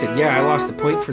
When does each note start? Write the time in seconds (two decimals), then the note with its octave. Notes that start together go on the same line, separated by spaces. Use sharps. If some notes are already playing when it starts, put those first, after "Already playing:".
Already playing: E3 B3 E4 G#4 B4
0.34 F#4
0.80 A4
0.90 G#4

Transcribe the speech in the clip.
Said, yeah, I lost a point for